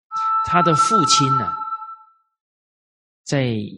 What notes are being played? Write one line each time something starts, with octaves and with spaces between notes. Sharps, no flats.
A5 E6